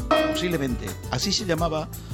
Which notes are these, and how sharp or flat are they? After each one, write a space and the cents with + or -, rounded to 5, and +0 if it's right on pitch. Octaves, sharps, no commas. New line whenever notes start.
D#4 -5 D#5 +45